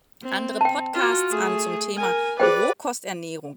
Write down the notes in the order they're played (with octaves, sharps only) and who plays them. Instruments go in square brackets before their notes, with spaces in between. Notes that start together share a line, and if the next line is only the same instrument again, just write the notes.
[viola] C4
[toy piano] G5 A5
[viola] F4 F#4
A3 G#4
A#4 G#5
[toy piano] G#4 C5 G5 [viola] B4 D5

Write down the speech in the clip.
andere Podcasts an zum Thema Rohkosternährung.